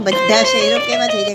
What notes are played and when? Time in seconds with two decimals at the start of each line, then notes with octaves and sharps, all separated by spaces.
0.13 C5
0.34 C#5
0.45 C5
0.61 C#5
0.77 D5
0.94 E5
1.10 D#5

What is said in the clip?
બધા શહેરો કેવા થઈ જાય